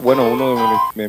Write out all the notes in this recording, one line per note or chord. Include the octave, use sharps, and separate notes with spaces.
F4 A#4 C5 G5
A4 D#5 C#6 D#6
B4 C#6
F5 G5 B5 D#6
C6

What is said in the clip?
Bueno, uno de